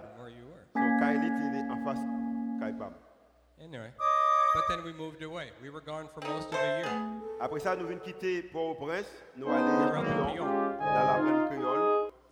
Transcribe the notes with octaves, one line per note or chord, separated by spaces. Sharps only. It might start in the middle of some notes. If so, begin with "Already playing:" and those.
A#3 C#4 G#5 G#6 B6
C#5 D#5 D6 D#6
C4 D#4 A4
A4 C5 E5
A3 B3 G#4
A4
B3 C#4 D#4 G#4 A4 C5
D3 D#3 F#3 G#3 A#3 B3
G#3 C#4 F4 G4
C2 G#2 D3 C5 D#5 G#5
D#4 F4
D#4 G#4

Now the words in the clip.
from where you were. So Kylie était en face Kaipam. Anyway, but then we moved away. We were gone for most of a year. Après ça, nous venons quitter Port-au-Prince, nous allons We in Lyon, nous allons apprendre créole.